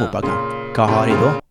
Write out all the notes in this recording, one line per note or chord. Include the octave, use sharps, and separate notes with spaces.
A#2 C#3
A2 C3
A#2 C#3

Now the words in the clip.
Ja. fotballkamp, hva har de da?